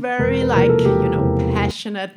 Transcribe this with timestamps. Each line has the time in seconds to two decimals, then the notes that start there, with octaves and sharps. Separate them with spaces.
0.19 E1 A#4
0.42 B4
0.52 E2 C3 F3 A#3 A#4
0.69 A4
0.85 E1 G4
1.19 E2 C3 F3 A#3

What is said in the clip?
very like you know passionate,